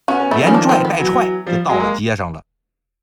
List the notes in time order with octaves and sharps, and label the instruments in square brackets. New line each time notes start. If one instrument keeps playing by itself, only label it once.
[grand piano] B3 C#4 [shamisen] F#4
[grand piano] B3 C#4
[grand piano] A3 B3 [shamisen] E4
[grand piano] D#3 F3 [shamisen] C#4
[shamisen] D4
C4
B3
[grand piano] E3 F#3
F3 G3
F#3 G#3
G#3 A#3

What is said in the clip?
连拽带踹就到了街上了，